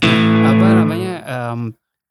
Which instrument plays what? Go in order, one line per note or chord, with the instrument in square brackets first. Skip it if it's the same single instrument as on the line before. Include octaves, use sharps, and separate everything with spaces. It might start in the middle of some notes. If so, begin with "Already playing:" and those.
[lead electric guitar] A2 E3